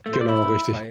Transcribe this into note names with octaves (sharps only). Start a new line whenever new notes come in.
A3
C5
D5
E4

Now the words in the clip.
genau, richtig.